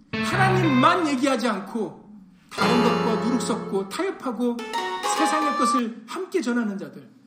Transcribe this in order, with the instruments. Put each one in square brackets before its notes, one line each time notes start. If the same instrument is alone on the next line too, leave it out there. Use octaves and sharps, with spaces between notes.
[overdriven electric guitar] A3
C2
C5
[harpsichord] G2 C#3 [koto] F3 F5 [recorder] A4
[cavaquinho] A4
F#4 A#5
G#4 C5 C#6 D#6
G#4 C5 D5
D5